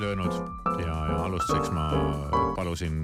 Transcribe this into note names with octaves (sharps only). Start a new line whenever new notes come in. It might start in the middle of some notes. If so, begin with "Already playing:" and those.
Already playing: D6
F3 G#3 B3
F3 G#3 B3 D6 E6
F3 G#3 B3
E6
D3 G3 A#3 C#4 C#6 D#6
D3 G3 A#3 C#4
D3 G3 A#3 C#4 B5 C#6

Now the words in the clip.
löönud ja, ja alustuseks ma palusin